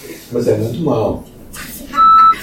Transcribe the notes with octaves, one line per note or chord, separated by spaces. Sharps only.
E6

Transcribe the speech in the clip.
mas é muito mal.